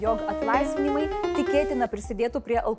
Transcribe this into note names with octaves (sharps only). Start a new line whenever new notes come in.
D#4
D#4
D#4
C#4
C#4
D#4
G4
G#4
G4
G#4
F4
F4
G4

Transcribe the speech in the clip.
jog atlaisvinimai tikėtina prisidėtų prie